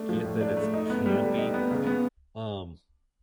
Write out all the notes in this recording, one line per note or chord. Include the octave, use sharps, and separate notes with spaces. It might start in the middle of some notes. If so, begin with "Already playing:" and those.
Already playing: A3 D4
F3
A2
D4
A3
D#4
B3
G3
D3
D#4
B3
C#3
B3